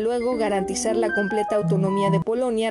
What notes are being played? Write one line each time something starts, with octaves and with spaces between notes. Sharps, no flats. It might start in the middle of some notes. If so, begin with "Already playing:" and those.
C7
D4
G4
B3
F4
G6
G#5
D#5
E3
B5
E3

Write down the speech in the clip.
luego, garantizar la completa autonomía de Polonia,